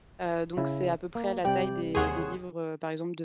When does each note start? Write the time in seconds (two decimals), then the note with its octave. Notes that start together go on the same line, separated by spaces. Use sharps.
0.57 C#3 E4
1.15 A#3
1.45 C3 G3 D5 G5
1.95 D#2 G#4 C5 C#5 F#5